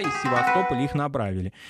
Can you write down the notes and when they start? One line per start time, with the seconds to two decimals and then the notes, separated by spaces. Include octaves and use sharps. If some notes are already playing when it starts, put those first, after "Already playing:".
0.04 G#4
0.15 G4
0.25 C4
0.36 F#4
0.47 B4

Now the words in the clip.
из Севастополя их направили.